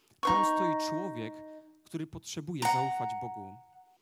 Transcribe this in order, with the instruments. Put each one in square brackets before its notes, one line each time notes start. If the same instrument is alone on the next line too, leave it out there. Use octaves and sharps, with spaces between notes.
[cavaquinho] D#4 C5 C#6
[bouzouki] F#5 A#5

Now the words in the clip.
Tam stoi człowiek, który potrzebuje zaufać Bogu.